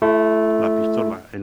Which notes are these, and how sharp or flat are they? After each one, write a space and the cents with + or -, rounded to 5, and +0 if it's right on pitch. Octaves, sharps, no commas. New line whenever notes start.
A3 -10 E4 +35